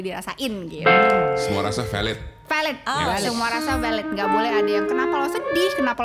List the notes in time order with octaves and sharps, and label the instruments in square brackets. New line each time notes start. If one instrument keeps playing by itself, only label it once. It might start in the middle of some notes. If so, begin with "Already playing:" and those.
[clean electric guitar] A4 C5 F5 F#5
[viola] D#4
D4 A4
D#4 G#4
F4
C#5 D5